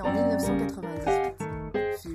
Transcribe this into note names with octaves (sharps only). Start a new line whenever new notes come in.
F#2 C4 D5 A#5
C#3 G3 A#4
D4 A#4
G4 D#5 F5 F#5 G#5
D#3 A3
G#4 C5 D#5 G5